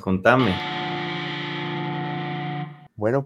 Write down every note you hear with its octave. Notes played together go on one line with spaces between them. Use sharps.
D3 F3